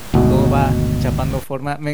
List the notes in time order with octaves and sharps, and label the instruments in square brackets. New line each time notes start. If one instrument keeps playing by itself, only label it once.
[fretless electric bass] G#1 D2 [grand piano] G#2 B2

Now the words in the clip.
todo va chapando forma.